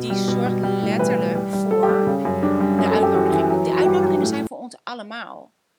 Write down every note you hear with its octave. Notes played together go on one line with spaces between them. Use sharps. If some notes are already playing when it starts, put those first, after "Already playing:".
Already playing: B2
G3
B2
B2
G3
A2
E3 B4
G3
G3
G3
G3 A4
G4
G3
C#3
F#2
G3 D4
G3
F#2
A4
F#2
G4
E3 F#4
E3
F#3
F#3
F#4
G2 G4
F#3
A2